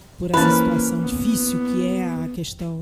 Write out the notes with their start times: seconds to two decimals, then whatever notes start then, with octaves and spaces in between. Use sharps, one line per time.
0.34 E3 F3 A#3 C#4 B4
1.02 B3